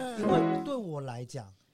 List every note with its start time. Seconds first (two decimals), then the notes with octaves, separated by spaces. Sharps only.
0.23 G#3
0.26 C#4
0.29 F#4
0.32 E3
0.35 E4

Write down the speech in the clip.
因为对我来讲，